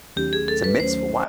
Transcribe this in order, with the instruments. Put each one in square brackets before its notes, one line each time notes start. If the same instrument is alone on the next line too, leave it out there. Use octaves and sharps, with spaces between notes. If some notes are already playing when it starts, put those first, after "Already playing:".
[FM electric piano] D#2 D#3 F#3 A3 C#4 [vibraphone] G4
[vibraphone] G#4
A4
B4
[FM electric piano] D#2 D#3 F#3 A3 C#4 [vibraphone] C5